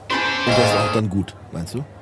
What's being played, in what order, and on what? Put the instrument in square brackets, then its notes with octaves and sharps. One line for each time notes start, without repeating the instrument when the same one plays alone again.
[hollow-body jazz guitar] C#4 B5 C6 [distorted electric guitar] D4 A4 [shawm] C5
[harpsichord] D2 G#2 F5 [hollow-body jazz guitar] A#3 D#5
[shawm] G#4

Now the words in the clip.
Und das ist auch dann gut, meinst du?